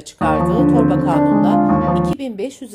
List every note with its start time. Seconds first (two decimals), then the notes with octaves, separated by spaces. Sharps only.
0.21 D#2
0.39 F3
0.58 D3
0.77 C4
0.95 D3
1.13 D4
1.31 G#3
1.50 F4
1.69 D#2
1.87 F3